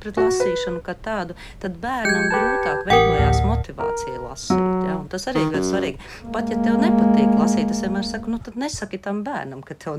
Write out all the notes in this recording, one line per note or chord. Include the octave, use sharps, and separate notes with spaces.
F#4
B4
G#3 G4 G6 G#6 C#7
G4 B4 A5
A1 G4 A#4 F#5 G5 C#7
D2 A2
A#4
F#3
D#3
F#2
G#3 A#3